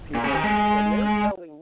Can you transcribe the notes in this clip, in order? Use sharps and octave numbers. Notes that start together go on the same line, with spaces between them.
A#2
C#3
D#3
G#3